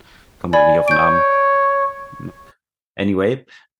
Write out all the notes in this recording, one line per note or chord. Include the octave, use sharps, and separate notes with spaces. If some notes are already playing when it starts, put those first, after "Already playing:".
D5 G#5 B5
C#5 G6 D7